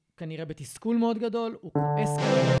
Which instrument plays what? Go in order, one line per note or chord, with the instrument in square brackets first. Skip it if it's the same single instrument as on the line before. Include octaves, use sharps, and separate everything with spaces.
[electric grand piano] D3
[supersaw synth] C3 E3 C4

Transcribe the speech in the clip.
כנראה בתסכול מאוד גדול, הוא כועס כנראה,